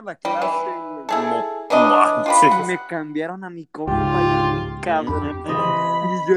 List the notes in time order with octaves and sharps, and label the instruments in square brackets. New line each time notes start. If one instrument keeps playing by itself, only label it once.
[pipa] G3
E3
E4 G#4 A4
E3 F#3 D4 D#5
F4 G4 B5
F#5
[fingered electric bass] C#2 G#2 [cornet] F4 [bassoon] G4
[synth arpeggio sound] F2 D4 B5 [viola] G4
[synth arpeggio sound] C#3 F3 [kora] C4 D#5 [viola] B5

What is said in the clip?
la clase, güey. No manches. Y me cambiaron a mi compa y a mi cabrón. Mm, Y yo